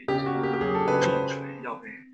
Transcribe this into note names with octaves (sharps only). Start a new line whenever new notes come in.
C#3 G4
F#4
A#3
G4
G4
F#3 G#4
A4
C#3 B4
C5